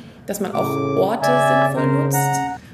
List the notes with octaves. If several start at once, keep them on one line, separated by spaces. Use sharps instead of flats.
A2 C#3 D6
C#3 D5 E5 G#5
C#3 A#4 C5
F#5 A#5